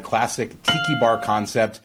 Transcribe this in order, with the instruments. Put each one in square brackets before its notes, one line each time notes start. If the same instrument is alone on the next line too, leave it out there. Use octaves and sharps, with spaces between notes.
[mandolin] F5 [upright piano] F#7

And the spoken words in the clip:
classic tiki bar concept.